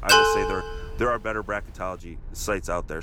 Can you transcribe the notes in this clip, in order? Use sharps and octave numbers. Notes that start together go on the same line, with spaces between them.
A4 G#5 C6 F#6 G6 E7